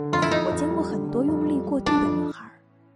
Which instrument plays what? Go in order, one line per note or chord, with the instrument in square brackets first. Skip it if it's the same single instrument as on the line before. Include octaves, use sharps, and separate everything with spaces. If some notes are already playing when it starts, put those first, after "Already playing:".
Already playing: [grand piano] D3
[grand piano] F2 [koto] F4
[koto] E4
[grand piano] F2 [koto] D#4
[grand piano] F2
G3
D3
G3
F2
G3
G3
[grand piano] F2 [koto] D4
[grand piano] F2